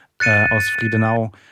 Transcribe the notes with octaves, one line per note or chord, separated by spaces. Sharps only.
F#6 A6 C#7 D#7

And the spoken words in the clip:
äh, aus Friedenau,